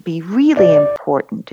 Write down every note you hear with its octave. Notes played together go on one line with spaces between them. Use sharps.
D5